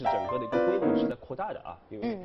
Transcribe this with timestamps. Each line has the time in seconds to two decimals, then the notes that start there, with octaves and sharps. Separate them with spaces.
0.04 D5 E5 F5 G5 A#5
0.25 D5 C6
0.52 C4 F4 B4 D5
0.81 D#3 A#3 B3 C#4 D#4 E4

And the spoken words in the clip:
整个的一个规模是在扩大的啊，因为